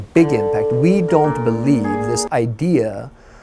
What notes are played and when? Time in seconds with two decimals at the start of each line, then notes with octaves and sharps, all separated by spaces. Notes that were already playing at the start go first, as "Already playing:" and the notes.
0.15 D3
1.08 A#4
1.24 A#2
1.84 G#4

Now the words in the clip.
big impact, we don't believe this idea